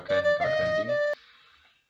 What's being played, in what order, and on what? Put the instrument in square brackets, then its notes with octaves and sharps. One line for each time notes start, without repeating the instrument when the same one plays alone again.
[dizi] D5
D5
F5
D#5
D5